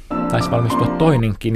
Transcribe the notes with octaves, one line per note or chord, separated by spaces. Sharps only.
C3 F3 A#3 D4 E6
C2 D6
C3 F3 A#3 D4 C6
A#5